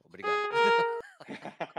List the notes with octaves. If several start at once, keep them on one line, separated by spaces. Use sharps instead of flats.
G#4
A#4